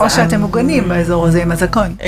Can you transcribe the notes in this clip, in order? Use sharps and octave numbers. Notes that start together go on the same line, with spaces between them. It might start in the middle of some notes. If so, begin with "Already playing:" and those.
Already playing: E2 B2
E3
F3
E3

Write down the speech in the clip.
או שאתם מוגנים באזור הזה עם הזקון.